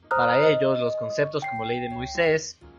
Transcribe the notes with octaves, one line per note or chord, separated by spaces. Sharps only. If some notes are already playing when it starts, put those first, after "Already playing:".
C5 A#5 D#6 F6 F#6
D#5
G5 C7